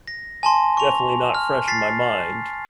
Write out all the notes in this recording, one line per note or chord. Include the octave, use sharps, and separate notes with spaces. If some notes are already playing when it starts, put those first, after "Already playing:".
A#6
G#5 A5 C6
C#6 F7
F6
A6 B6 C7